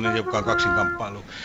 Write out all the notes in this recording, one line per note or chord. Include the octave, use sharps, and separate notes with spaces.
F4
F#4
G#4
F4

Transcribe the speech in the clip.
niin tiukkaan kaksinkamppailuun.